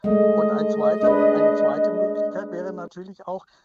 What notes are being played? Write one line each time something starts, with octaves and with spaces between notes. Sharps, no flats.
G#3 A3 D#5
D4 G#4 B4